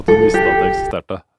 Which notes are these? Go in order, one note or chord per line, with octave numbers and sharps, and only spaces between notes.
A4
G4